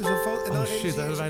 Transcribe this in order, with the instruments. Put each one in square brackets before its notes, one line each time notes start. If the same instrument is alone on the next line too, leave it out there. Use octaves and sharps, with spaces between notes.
[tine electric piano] G4 A4 C5 A6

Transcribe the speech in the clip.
zo'n foto. En dan oh shit, daar hebben wij